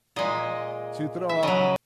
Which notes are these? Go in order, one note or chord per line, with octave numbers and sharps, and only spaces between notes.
A#2 G#3 D#5
E5
C#3 F#3 D#5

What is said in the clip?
to throw up